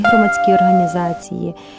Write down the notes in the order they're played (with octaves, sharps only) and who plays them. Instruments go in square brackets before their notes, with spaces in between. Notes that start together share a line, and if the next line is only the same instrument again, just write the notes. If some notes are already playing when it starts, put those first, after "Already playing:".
[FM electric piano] F5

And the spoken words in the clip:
громадські організації.